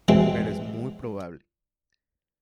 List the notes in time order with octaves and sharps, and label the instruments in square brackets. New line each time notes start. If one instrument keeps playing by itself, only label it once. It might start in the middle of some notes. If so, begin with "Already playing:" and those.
[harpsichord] E3 F#3 G#3 C4